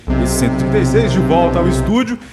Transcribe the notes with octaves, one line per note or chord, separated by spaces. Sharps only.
B1 C3